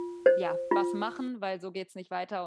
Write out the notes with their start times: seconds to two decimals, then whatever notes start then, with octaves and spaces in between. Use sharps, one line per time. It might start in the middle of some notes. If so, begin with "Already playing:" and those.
Already playing: F4
0.26 C5
0.71 F4